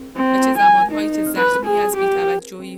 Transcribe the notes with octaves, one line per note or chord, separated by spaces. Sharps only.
C4
G#5
D#4
B4
G#4
G4